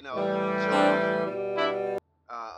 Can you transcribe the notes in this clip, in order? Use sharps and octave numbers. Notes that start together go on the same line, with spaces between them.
A2 E3 G3
C4 D4
B2 G3
D4 E4